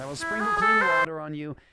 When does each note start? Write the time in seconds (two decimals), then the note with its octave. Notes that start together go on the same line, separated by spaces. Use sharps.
0.21 E4
0.41 G#4
0.57 G#4
0.61 A4
0.82 C5